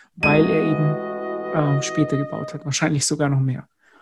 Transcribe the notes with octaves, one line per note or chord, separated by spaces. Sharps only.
A1 E3 G#3 F#4 D#5 D#7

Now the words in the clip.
weil er eben äh, später gebaut hat, wahrscheinlich sogar noch mehr.